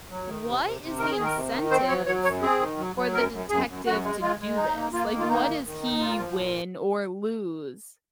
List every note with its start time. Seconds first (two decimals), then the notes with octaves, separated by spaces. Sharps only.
0.10 F#3
0.27 D#3
0.45 C3
0.63 C3
0.81 C3
0.98 D#3 A#4
1.12 D#3 G#4
1.23 A#4
1.35 C3
1.53 D#3
1.71 C4 C5
1.88 F#3 C#5
2.06 F#3 C#5
2.24 F#2 C#5
2.42 C4 G#4
2.60 D#3
2.78 F#3
2.96 F#3
3.13 F#2 A#4
3.32 F#2
3.49 F#2 G#4
3.67 F#2
3.85 F#2 F#4
4.03 G#3
4.21 G#3 F4
4.39 G#3
4.56 D#4
4.75 A#3
4.93 A#3 F4
5.11 D#3
5.19 F4
5.28 A#3 D#4
5.46 D#3
5.64 D#3
5.82 D#4
6.00 A#2 F4
6.18 F3
6.36 A#2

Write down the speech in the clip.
What is the incentive for the detective to do this? Like what does he win or lose?